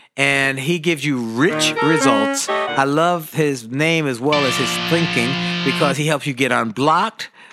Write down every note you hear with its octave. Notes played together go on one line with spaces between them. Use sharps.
A#2 D#3
A4 A#4
C#4
A3 G4 C#5 D#5
D#2 A#2 D3 F#5
F3 D5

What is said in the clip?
and he gives you rich results. I love his name as well as his thinking because he helps you get unblocked